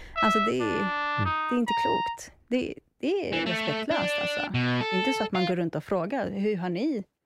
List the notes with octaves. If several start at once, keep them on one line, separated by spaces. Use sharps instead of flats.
E5
D4
D#4
A#5
E3
A3
D4
B2
A4
F4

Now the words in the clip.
Alltså det, mm. det är inte klokt. Det, det är respektlöst alltså. Det är inte så att man går runt och frågar, hur har ni